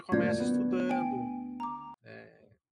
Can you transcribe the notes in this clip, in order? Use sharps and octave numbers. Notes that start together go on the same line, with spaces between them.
D#1 F#2 A#2 A3 A#3 D5 G6 G#6
D2 B3
G5 G#5
A#5 D6